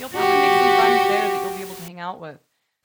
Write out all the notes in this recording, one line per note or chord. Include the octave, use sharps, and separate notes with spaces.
F#4 G4